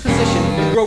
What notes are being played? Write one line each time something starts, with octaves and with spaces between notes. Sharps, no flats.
E2 G2 B2 A#3 C#4
D#3 G3